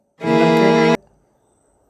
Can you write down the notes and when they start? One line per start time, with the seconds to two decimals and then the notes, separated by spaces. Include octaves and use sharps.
0.22 E3 A#3 E4 G#4